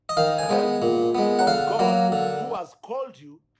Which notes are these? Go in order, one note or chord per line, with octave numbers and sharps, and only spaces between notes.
D#5
D#3 F5
G#5
G#3 B3
A#2
G#3 B3
F#5
D3 F5
F#3 A#3
D3